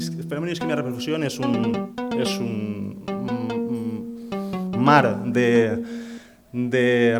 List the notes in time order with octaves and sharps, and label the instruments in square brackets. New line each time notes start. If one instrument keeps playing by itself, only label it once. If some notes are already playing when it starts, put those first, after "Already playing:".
Already playing: [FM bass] E3
B3
C#4
G3
A#3
G3
B3
A#3
G3
G3
B3
A#3
G3
F#3
G3
A#3
G3
A#3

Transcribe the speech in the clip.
fenómeno de isquemia reperfusión es un, es un mar de de